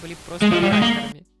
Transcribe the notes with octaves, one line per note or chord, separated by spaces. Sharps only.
G#3
F3
G3
G#3
A#3